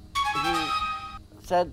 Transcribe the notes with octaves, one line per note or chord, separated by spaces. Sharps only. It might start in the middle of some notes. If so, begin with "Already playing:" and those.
C#6
G#5
E6
G5
D#6